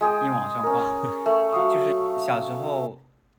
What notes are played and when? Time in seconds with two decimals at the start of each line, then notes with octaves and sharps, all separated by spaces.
0.01 G#3 G#4 G5 D#6
0.63 C#4 A#4
1.26 A3
1.52 F#3 F5 D#6